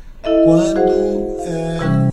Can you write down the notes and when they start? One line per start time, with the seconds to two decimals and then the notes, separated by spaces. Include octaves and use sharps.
0.24 E4 A4 D#5 E5
0.76 F#4 G#4 C5 F5 F#5
1.39 F5
1.79 C3 E3 G3 C#4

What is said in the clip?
quando é,